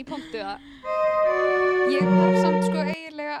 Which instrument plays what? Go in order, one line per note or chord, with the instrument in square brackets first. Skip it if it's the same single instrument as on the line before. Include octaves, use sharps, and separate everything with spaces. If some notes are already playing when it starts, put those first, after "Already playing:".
[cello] C5 D#5
F#4 D5
[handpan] F#3 [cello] A#4